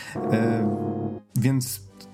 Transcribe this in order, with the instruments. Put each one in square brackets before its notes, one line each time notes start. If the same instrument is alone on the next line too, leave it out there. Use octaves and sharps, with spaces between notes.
[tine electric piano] G#2 C#3 A3 A#3 F4 F#4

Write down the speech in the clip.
E, więc